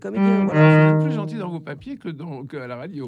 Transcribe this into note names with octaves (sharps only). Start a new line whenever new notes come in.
G3
D#3